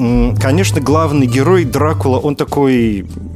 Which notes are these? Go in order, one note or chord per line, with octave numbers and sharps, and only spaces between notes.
F1
G#2
G2
A#2
G2